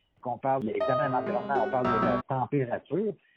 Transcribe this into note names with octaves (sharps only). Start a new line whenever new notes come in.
D#5
C3
G#3
F#4
B1
B1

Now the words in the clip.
Qu'on parle, évidemment, de l'environnement, on parle de la température.